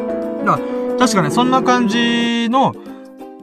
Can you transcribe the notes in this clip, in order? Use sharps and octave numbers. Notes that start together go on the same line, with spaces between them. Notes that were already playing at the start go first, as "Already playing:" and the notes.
Already playing: A3 B3
E4
C#4
B3
B3
B3
A3
F#3
E3
F#3
F#3
G3
F#3
E3